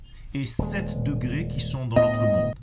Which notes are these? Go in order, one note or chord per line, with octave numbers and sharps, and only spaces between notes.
D#1 G#3
D2 A2 B3 D#5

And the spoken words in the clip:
et sept degrés qui sont dans notre monde.